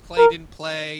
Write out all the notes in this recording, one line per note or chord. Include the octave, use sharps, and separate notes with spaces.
A#4